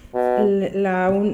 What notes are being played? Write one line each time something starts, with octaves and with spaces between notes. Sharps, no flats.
B2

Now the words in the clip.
la